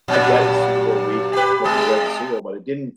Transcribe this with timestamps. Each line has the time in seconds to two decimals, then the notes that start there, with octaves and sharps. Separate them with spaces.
0.08 G2 A#2 F#3
1.33 G4 B4
1.64 G#3 G#4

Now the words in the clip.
I get it. Super Bowl week. Most people there for the Super Bowl, but it didn't.